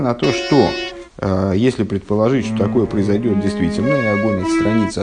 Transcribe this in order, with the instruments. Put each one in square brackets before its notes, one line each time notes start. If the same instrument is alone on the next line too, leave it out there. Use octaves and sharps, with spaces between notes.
[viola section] F4 [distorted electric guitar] F#4 [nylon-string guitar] C#5
[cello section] A2
A#2
G#3
C#5
E4